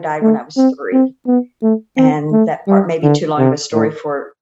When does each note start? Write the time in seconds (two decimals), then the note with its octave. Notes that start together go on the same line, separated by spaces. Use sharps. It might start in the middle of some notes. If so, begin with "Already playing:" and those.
0.22 A3
0.57 C4
0.93 C4
1.27 B3
1.63 A3
1.97 C4
2.33 A3
2.68 G3
3.03 D3
3.38 C3
3.73 A2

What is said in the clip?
died when I was three. And that part may be too long of a story for